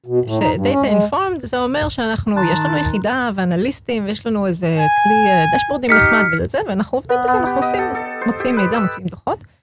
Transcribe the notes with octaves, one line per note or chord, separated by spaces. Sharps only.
B2
A2
D#4
G2
C#4
G#3
D#3 A5 A#5 C6 F#6
G#5
D#4 G4 F6 B6 C#7
B3
B3
G4
D#5
A4
A4
C5
G4
B4
E6